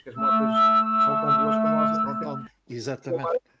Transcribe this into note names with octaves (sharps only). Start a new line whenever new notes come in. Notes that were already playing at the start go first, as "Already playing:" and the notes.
A3 E6